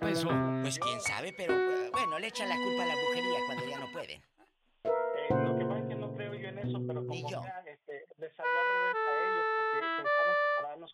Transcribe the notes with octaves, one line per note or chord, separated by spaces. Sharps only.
E3
C3
D6
C#7
F#4
C#6
B3 B5
A#4 B4 E5 F5
A#2 C#3 A3 E4 C5 F#5
B2
B4
A4
E4
D5